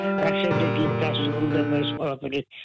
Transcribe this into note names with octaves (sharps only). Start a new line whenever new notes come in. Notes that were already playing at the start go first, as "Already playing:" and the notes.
Already playing: G3 F4
G3
A#2
A#2
D3
D3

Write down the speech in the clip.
რა შედეგი დასრულდა გრძელდება ეს ყველაფერი